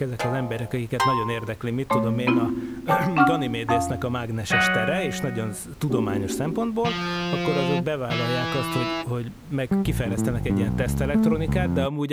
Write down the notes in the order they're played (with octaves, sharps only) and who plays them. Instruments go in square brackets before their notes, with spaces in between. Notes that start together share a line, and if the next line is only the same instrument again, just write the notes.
[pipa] F3 G#3
G4 A#5 C6
[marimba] A#2 A3 C#5 C6
B3 C4 E4 F4
C#5 G5 A5 D6 G6
C#4 D4 F#5 C#6 D6 F6
F2 C#4 F5 D#6
[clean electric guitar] F#3 C#5 D#5 F#5
[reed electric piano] A3 A#3 C#4 D#4 F#4 G4
[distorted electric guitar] F3
E3
[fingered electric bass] G3
A#1
G2
A2
G1
G2
B1
C#2
A3
G1
C#2
F2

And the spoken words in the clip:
ezek az emberek, akiket nagyon érdekli, mit tudom én, a Ganymédésznek a mágneses tere, és nagyon tudományos szempontból, akkor azok bevállalják azt, hogy, hogy meg kifejlesztenek egy ilyen tesztelektronikát, de amúgy